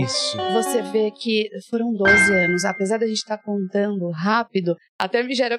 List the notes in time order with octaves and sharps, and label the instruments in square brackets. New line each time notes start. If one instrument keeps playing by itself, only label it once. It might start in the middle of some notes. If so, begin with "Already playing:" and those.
[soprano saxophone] C4
D5
F#4
C#4
[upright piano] G6 C7